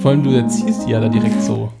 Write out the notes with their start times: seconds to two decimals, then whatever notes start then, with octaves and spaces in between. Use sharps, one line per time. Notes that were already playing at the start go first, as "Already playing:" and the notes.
Already playing: C4
0.09 D#4
0.26 A#2
0.43 G#3
0.61 C4
0.79 D#4
0.97 A#2
1.13 G#3
1.32 C#4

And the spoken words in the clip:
Vor allem du erziehst die ja da direkt so.